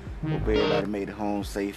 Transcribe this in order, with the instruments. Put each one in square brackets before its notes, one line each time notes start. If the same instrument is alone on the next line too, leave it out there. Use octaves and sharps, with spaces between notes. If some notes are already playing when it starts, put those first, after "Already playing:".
[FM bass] D#3
G#1
[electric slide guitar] E3 A#4 [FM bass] D4